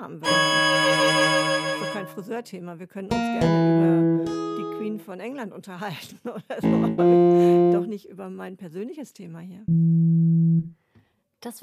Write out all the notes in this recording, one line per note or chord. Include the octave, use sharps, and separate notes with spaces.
D#3 C#5 B5 G#6
A#3
E3
G#4
A1
F3
E3